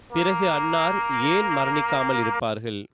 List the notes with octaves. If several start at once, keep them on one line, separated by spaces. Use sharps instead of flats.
A#3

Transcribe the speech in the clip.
பிறகு அன்னார் ஏன் மரணிக்காமல் இருப்பார்கள்?